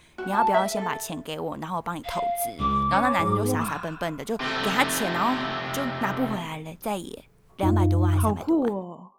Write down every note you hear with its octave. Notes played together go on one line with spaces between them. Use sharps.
F#4
A5
E5
A4
F5
C#2 D6
C#4
G#2
C3 A3
F#2 D#4 F4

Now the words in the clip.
你要不要先把钱给我，然后我帮你投资？然后那男生就傻傻笨笨的就给他钱，然后就拿不回来了，再也两百多万还是好三百多万，酷哦！